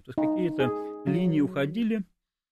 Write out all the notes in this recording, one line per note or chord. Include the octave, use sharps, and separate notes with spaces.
D#4
G#4
F#3